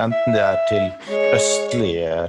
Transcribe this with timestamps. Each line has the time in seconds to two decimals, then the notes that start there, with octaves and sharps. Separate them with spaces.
0.12 E5
1.09 G#3 C#5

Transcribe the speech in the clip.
enten det er til østlige